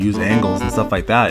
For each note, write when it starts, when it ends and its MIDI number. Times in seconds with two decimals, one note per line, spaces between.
0.13 0.24 45
0.29 0.60 28
0.29 0.40 50
0.43 0.57 62
0.59 0.67 47
0.71 0.87 29
0.71 0.87 62